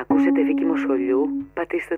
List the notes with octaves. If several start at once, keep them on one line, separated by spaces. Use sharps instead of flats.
C#4